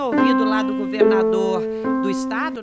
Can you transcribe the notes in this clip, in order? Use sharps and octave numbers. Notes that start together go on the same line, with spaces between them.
D4
C4
A3
C4